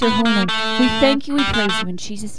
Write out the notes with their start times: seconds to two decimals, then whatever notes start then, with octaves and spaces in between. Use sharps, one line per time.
0.03 B3
0.25 A#3
0.49 A3
1.38 G3
1.54 G#3
1.69 A3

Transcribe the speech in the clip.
your holy name. We thank you, we praise you in Jesus'